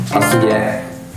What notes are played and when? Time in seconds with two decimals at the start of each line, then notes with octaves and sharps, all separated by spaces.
0.12 D3
0.22 F4
0.31 C4
0.41 A3
0.50 F3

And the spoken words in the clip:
Azt ugye